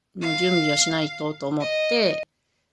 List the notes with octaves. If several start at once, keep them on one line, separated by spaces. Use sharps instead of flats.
F5
D#5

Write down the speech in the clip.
の準備をしないとと思って、